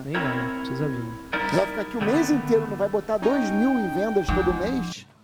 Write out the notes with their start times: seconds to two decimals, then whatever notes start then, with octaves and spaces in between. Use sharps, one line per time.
0.15 C4 E4 A#4 C#5
1.33 G3 D#4 E4 A#4 D5
2.01 D3 D#3 A3 B3
3.22 C#4 D#4 G5
4.28 G#2 F3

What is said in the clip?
Nem vem, precisa vir. Você vai ficar aqui o mês inteiro, não vai botar dois mil em vendas todo mês?